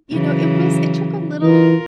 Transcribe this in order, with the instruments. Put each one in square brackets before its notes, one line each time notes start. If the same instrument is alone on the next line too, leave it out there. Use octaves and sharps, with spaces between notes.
[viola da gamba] C#3 E3 F#3
[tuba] E3 [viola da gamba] F4 A#4